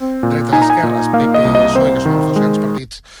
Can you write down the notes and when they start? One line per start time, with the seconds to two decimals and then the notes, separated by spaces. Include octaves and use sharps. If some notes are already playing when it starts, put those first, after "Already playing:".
Already playing: C4
0.23 A#2
0.53 D#4 G#5
0.62 A#5
0.70 G#5
0.83 A#2
1.13 A#3 F5
1.34 D#5
1.45 C2
1.55 D#5
1.75 C4 C5
2.05 D#3
2.36 G#3